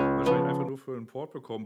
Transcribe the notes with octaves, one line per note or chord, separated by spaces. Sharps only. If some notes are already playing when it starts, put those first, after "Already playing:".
Already playing: C#2 C#4
C#3 F3 B3